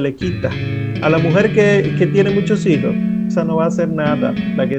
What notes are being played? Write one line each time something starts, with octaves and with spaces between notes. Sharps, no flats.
F#2 A2
B2
A2 C#3
F#3
E3
D3
C#3 E3
E3
D3 F#3
G#3
D3 F#3
F#3
E3 G#3
F#3 A3
G#3 B3
F#3 A3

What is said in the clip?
le quita. A la mujer que, tiene muchos hijos, no va a hacer nada. La que